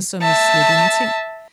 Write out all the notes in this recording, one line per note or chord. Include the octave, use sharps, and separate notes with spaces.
E5 A5